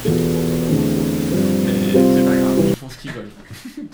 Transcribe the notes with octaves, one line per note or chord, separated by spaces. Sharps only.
E2 B2 B3 F4 A4
E2 D3 A3 C4 E4
G2 F3 C4
C3 G3 C4 F4
C3 E3 G3